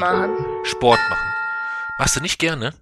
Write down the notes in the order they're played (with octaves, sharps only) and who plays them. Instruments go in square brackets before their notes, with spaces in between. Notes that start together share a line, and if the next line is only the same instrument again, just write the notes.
[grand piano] F#4 A4 A#4
[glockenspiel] A5 F6 A#6 [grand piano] A6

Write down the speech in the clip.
machen. Sport machen. Machst du nicht gerne?